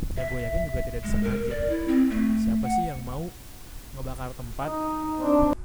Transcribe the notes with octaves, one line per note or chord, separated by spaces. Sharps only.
E5
G#3
A#4
D5
E4
C4
A3
F#5
D#4
C4 D4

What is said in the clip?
Ya gue yakin juga tidak disengaja. Siapa sih yang mau ngebakar tempat?